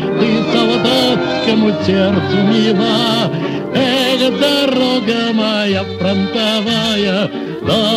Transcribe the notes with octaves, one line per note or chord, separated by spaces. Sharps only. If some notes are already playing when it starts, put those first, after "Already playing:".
D#2 D#3 G3 G4
D#4
D#4
F4
F2 C3 F3 F4
D#4
F4
D#4
G2 D#3 G3 F4
D#4
F4
C#2 C#3 G3
D#4
F4
F4
C#2 C3 D#3 G3
F2 D#3 G3
G2 G3 A#3 A#4
C4 C5
C4 C5